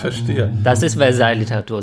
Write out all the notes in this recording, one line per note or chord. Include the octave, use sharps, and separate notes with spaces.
B2
A#2
G#2
G2
A#2
A2
A#2